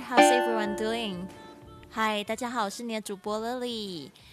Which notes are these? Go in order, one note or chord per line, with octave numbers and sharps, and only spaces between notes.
D4 F4 G5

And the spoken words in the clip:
How's everyone doing? Hi 大家好我是你的主播 lily